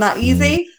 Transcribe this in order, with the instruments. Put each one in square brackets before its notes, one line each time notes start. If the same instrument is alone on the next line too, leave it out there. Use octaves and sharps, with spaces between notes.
[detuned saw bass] F2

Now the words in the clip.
that easy.